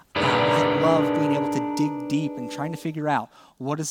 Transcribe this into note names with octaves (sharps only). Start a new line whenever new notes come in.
D4 D#4 G#4 A#4 B4 D5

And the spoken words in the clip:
uh, I love being able to dig deep and trying to figure out what does